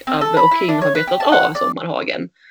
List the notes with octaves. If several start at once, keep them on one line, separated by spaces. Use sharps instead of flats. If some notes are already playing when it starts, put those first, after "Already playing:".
C4
A4
B5
E4
D4
C#5
B4
G4
A5
F#5
D5